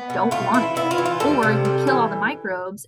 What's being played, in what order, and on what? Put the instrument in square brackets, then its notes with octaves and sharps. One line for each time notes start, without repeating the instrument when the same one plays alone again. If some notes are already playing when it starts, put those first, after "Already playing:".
Already playing: [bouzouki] B3
B2
A3 F4
E3 E4
B3 E4
F4
E3
F4
G3 A4
C3
G3
E3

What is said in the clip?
don't want it. Or right. you kill all the microbes